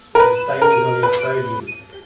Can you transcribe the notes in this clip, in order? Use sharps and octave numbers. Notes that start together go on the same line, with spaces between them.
A#4
B4
A#4
B4